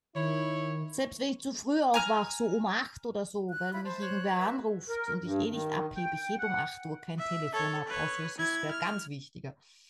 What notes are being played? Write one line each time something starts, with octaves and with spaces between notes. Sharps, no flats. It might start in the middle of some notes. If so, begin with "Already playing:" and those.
D#3 E4 C#5
G#5 A#5 F6
F#6
E4 F4 B5
C5 A5
C#5 F#6
F#4 B4 E5
A#4
G2
D#3
G5
F#5
E5
A4 C#5
B4 C#5
E4 G#6
F6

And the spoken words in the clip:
selbst wenn ich zu früh aufwache, so um acht oder so, weil mich irgendwer anruft und ich eh nicht abhebe, ich hebe um acht Uhr kein Telefon ab, außer es ist, wäre ganz wichtiger.